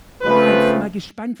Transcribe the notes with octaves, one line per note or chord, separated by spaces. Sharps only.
C#3 F3 A3 C4 B4